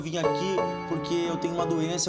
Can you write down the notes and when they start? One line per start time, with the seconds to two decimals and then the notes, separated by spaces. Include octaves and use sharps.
0.23 D3 A4 C#5
0.58 F2 A4 C#5
0.91 D3
1.25 F#2
1.58 C#3 G#4 B4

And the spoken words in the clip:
vim aqui porque eu tenho uma doença,